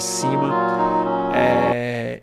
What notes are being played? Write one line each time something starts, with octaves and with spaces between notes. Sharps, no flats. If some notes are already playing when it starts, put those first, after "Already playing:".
Already playing: A#2 F#3
D#4
F4
D#4
C#4
E2 B2 F#3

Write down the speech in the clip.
cima é,